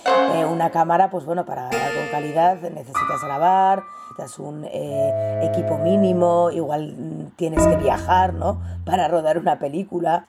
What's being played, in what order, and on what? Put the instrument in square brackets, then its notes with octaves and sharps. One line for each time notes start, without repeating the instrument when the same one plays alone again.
[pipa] C#3 C5 F#5
[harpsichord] A#3 A#4 A5 D#6
[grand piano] D6 D#6 B6
[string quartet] G#2 [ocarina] E5
[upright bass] F2 [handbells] E4 D#5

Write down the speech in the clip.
Eh, una cámara, pues bueno, para grabar con calidad necesitas grabar, necesitas un eh, equipo mínimo, igual mm, tienes que viajar, ¿no? Para rodar una película.